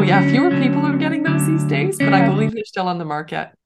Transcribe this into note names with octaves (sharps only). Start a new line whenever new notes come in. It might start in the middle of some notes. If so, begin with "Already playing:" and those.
Already playing: D2 D3 F#3
C#4
D2 D3 F#3
D2 D3 F#3
D2 D3 F#3 C#4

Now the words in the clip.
Yeah. Fewer people are getting those these days, but I okay. believe they're still on the market.